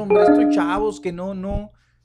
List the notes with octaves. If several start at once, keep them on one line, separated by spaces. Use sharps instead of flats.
G#4
D#5
F5
D4